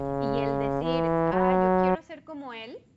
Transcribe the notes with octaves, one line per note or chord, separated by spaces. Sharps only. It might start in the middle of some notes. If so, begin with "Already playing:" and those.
Already playing: C#3
E3
F#3